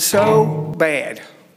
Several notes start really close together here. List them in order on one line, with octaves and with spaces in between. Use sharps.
A2 F#3 D3 D#3